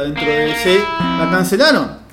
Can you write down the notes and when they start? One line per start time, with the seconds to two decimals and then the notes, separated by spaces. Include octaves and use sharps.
0.17 A#3
0.46 A#3
0.67 E4
1.00 F3 C4